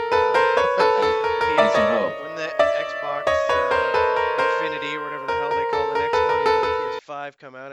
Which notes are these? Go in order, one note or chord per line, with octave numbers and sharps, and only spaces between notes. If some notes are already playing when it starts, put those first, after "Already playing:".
Already playing: A4 A#4
A4 B4
A#4 C5
B4 C#5
A4 B4
A4
A#4
A#4
D5 E5
C#5 D#5
D5 E5
C#5 D#5
B4 C#5
A#4 C5
A4 B4
A#4
A#4 C5
A#4
A#4
A4
A#4
A4 B4
A#4
A4 B4
A4 B4